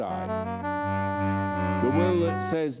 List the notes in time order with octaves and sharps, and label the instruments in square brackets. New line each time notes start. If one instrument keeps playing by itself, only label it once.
[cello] F#2 [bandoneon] F#3
[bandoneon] A3
A#3
D4
[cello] G2
G2
F#2
G2
[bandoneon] F#4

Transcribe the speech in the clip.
I? The will that says,